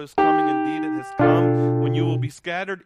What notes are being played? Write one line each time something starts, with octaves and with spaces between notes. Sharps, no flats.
D#4 G4
B2 D4 F4 A4